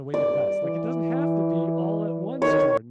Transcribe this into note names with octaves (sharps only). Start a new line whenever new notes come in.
G2 D5
E3
D#3 C#5